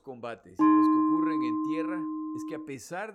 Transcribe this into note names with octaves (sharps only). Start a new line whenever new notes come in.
D#4 C6